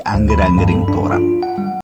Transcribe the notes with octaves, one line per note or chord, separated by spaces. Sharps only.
D2
B5
F3
G2
A4
D4
F4
F#5
G3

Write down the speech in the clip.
angger-anggering Torat.